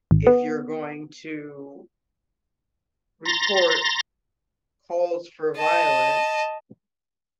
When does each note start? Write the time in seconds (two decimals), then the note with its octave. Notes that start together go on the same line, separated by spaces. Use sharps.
0.11 G#1
0.27 B3
3.25 A#5 C6 A6 A#6
5.57 D#5 A5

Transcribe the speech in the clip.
if you're going to report calls for violence